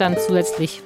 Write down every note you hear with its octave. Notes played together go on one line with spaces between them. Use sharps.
A4 D#5 F5 G5